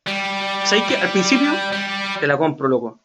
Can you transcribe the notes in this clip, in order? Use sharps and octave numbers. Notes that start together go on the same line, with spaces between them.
G3
G3
G3